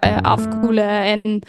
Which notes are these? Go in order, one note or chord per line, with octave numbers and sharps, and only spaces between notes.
F#2
F#2
A2
A3